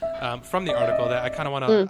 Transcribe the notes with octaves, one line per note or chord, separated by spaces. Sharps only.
E5
D5
E5
D#5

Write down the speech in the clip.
Um, from the article that I kind of want to mm.